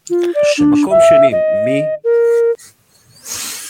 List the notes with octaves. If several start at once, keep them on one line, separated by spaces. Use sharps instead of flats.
F4
D5
D4
E5
D#5
A#4